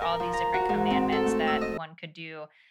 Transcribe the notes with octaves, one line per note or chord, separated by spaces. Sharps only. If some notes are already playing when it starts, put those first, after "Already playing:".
A#4
F3
A#5
F#4
G#2
C4
A4
A3
E6
D#5